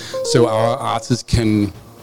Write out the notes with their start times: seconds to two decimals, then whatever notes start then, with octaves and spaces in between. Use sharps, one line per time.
0.14 C5
0.25 A#4
0.37 E4
0.48 C#5
0.59 C#5